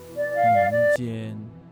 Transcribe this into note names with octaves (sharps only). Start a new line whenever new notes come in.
D5
F5
D5
D5